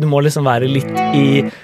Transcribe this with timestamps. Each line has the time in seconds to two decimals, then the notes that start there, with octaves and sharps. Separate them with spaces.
0.51 A2 E3
0.95 F#4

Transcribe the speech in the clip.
Du må liksom være litt i